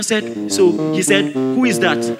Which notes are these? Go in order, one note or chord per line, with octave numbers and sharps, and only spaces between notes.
A#2
G#2
G2
G#2
D#3
D3
C3
A#2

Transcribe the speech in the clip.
said, So he said, Who is that?